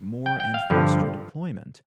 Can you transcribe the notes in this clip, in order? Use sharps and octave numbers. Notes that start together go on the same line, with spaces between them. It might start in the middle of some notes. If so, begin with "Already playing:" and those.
G5
G5
F5
G2 D3 F3